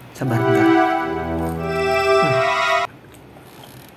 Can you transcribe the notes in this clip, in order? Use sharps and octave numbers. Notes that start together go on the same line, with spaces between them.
E4 G4 F#5
E2
G4 E5 D6 E7
E5 F5 B5 C#6 D#6 A#6